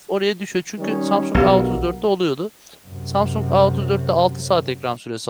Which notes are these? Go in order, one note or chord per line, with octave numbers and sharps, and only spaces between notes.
D#3 G3 C#4
B1 F#3 D4 F#4 G4 A#4 F5
F#2 C3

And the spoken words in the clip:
oraya düşüyor. Çünkü Samsung A34'te oluyordu. Samsung A34'te 6 saat ekran süresi